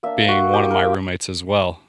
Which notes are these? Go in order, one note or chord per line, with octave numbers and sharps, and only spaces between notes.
A#3 D4 E5
F#4
A#3 E4 G4
A#4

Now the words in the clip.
being one of my roommates as well.